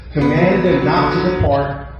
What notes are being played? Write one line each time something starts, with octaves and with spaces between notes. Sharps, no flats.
B3
F#3
B3
F#3
F#3
D3
F#3